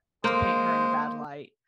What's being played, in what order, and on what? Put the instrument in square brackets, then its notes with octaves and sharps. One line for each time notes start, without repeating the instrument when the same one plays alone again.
[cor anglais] G#3 [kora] A#3 [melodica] C5